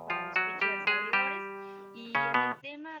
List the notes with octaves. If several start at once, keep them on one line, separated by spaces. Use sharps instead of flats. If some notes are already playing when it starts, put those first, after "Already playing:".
Already playing: E2 B2
F3 F4
F#3 F#4
G3 G4
G#3 G#4
G3 G4
C#3 C#4
B2 B3